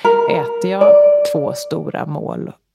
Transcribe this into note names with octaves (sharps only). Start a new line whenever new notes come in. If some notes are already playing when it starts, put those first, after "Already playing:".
A#4
D5